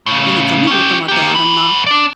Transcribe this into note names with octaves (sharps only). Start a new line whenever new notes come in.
A2 C#3
C#4 G4
A#3 G4
F#2 B5
D4 D5